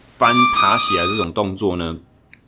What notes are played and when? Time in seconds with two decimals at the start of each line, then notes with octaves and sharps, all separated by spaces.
0.23 D6
0.56 D#6
0.88 D#6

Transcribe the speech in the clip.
翻爬起来这种动作呢，